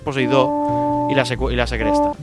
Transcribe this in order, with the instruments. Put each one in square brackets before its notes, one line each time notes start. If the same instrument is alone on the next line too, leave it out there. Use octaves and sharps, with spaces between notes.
[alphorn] D4
[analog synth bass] B2
A#1
[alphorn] D4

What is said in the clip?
Poseidó, i la, i la segresta.